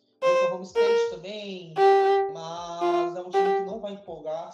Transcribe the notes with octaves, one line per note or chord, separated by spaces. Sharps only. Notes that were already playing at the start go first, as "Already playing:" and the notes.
C5
A#4
G4
F4
G4